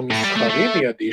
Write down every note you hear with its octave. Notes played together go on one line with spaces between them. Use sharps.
A2
G3
A3
A3